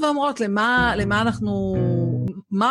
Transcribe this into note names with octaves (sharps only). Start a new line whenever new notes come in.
C#2 F3
A#1 G2
G2 B2 D#3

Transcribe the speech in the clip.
ואומרות למה, למה אנחנו, מה